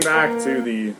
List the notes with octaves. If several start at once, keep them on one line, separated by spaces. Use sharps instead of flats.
A#3 A#4